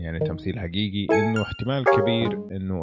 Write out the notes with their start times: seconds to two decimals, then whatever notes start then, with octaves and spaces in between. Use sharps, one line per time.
0.21 D#3
1.09 E4 A4 G#5 C#7
1.36 F6
1.86 G4 G#4 A#4 C#5 F5
2.21 G2 G#3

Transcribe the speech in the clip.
يعني تمثيل حقيقي إنه احتمال كبير إنه